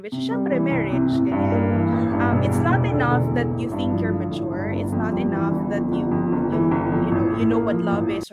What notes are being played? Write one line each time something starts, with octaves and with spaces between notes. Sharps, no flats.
C3
G3
E3
C2
C3
A1
G2
A#3
E3
A1
G2
E1
E2
E1
D3
E1
E2
A1
G2
F3
D3
A1
G2
G1
F2
G3
E3
G1
F2
G1
F2
G1
E3
G1
F2
A1
A2
A#3
F3
A1